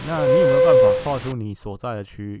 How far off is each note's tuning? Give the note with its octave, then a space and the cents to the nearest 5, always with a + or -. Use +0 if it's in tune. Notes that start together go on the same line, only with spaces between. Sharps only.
C5 -35